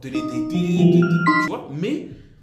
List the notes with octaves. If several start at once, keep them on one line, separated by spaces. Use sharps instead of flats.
D#4
F3
E3 F3 G3
F6
D#4 C6 B6